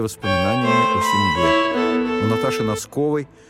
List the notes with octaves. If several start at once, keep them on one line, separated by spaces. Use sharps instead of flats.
C#5 G5
A3 C5
B5
E4 C#5
B3 A4
A4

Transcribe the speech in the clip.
воспоминаниями о семье. У Наташи Носковой,